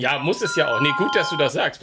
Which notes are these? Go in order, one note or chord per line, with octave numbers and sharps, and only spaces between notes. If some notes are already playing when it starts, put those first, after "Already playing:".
B5
F6
C6
G#5
G7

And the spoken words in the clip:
Ja, muss es ja auch. Nee, gut, dass du das sagst.